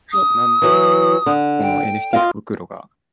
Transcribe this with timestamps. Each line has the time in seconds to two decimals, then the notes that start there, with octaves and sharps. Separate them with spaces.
0.12 D#6
0.62 E3 F#3
1.26 D3
1.61 G5
2.13 F4 D#5 F5